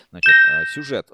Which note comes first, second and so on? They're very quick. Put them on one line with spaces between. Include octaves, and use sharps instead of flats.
E7 G6 A#6